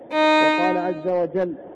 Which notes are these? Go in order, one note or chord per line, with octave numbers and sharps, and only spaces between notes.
D#4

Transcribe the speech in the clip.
وقال عز وجل